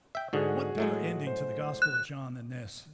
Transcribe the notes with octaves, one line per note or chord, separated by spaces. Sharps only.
E5 G5
G#2 D3 F#4 G#4
A2 F#3 G#3
C5
F#6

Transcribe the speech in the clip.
what better ending to the Gospel of John than this?